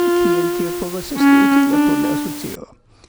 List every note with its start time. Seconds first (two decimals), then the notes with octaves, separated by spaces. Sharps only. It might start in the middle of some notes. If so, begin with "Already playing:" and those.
Already playing: F4
1.19 C#4
1.71 D4